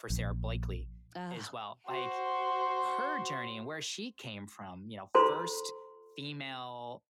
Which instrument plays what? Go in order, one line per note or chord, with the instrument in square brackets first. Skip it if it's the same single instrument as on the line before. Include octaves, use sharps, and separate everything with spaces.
[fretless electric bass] A#1
[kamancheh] F#4 C5
[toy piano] F4 A4 C5 A#5 C6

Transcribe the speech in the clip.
for Sara Blakely uh. as well. Like her journey and where she came from, you know, first female